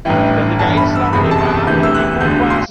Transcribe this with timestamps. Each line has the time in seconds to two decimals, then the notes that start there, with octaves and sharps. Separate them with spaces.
0.05 A1 G2 E3 G5
0.59 G1 G2 E3 A5
0.77 B5
0.95 E6
1.13 F#1 E2 C3 B5
1.31 A5
1.66 D2 C3 E3 G6
1.83 E6
1.94 F#6
2.21 E1 D2 D3 G6
2.50 C6